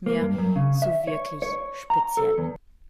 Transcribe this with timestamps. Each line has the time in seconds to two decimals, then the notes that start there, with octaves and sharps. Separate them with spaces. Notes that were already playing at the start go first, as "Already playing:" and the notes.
0.06 A#3
0.21 G2
0.38 F#2
0.56 C#3
0.82 E5
1.07 C#5
1.42 C#5
1.90 A#5
2.17 A4
2.38 E2